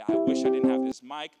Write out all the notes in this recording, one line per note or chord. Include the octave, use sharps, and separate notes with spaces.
E4 G4
C4
G4
C4